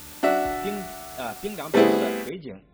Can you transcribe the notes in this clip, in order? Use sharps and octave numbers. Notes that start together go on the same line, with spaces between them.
D4 F#4 E5
G3 A3 B3 C4 E4 G#4